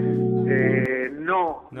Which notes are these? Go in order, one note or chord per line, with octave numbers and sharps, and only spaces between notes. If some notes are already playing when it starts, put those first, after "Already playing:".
Already playing: B2 F#3 A3 F#4
E4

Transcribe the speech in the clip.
Eh, no, ¿No?